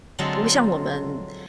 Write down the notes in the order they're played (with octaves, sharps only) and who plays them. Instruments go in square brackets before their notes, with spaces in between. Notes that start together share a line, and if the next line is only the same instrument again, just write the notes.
[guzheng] D3 F#3 G#3 C4 F4 A4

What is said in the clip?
不会像我们